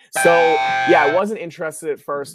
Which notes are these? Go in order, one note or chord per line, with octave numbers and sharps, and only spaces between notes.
E5 G5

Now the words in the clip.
So yeah, I wasn't interested at first.